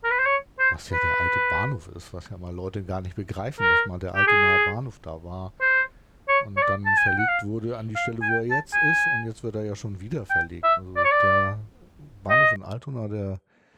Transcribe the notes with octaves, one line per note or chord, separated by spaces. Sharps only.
A#4
B4
C5
C#5
C5
B4
A#4
G4
G#4
C5
C#5
C#5
D5
A5
G#5
G5
F#5
F5
F5
G#5
G5
A5
G#5
G5
E5
D5
C#5
D5
D#5